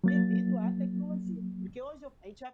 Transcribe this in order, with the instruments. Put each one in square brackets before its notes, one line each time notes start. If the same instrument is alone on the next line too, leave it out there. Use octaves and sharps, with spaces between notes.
[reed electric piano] F#3 A#3 A6